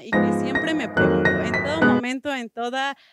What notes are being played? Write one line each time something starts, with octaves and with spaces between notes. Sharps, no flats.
G#2 F3 G#3 B3 A#6
A#6
F2 D#3 F#3 A#3 F#6
A#6
B6
B2 G#3 B3 F#6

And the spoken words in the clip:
Y que siempre me pregunto, en todo momento, en toda